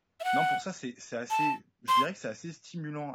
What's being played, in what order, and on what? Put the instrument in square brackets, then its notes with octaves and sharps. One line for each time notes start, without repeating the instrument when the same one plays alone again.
[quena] E5
F#5
A5
C6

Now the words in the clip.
Non, pour ça c'est assez, je dirais que c'est assez stimulant.